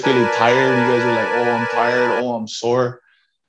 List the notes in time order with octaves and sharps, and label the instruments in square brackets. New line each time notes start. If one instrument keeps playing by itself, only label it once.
[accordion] A#4 B4 D5 G#5 A5 B5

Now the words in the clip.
feeling tired. You guys were like, oh, I'm tired. Oh, I'm sore.